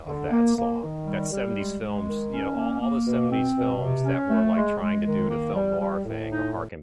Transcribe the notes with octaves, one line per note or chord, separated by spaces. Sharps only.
D3
A#3
A#3
D#3
G3
G3
G#3
G#3
D#3
C#4
A#3
A#3
B2
C4
B2
C3
C#4
A3
G#3
G#3
D#3
A#3
G3
G3
A2
D#4